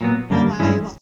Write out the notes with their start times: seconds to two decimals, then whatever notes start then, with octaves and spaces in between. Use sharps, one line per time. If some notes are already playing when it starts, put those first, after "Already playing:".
0.01 A#2 F#3 B3
0.30 F#2 D3 G3 A#3
0.59 G2 E3 G#3 C#4 E4